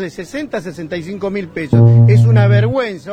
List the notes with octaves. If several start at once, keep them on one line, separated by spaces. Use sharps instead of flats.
A#2